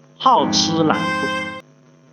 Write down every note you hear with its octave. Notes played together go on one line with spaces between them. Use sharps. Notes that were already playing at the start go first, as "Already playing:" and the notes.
F2 G#2
C5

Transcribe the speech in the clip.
好吃懒做